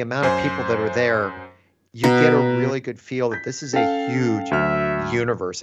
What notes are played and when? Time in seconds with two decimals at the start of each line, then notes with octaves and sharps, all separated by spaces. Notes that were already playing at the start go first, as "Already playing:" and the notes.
0.22 F#2 C5 G#5
2.04 B2 A#5
3.31 G6 B6
3.73 C#4 A4 F5 G5 A5
4.51 D2 F#3 E5 F6